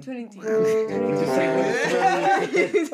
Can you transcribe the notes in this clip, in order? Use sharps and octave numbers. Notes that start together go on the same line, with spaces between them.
A3
G2
C3